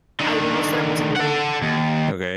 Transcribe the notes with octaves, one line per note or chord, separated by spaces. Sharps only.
D3 D#3
A4 F#5
D#2